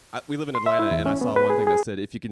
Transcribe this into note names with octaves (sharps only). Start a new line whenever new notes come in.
C6
E5
E4
E2
C#4
B3
B4
G#4
G#4